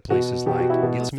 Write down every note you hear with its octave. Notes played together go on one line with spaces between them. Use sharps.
B2 F#4
B2 G4
F#4
E4
B2